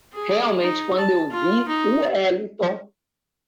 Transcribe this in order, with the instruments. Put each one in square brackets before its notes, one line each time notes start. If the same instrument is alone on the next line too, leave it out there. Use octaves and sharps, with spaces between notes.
[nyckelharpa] G#4
D#4
A5
F4
D#4